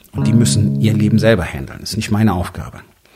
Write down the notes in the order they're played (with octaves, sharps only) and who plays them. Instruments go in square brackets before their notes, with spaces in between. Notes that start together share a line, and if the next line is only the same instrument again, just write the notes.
[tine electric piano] C#3 G#3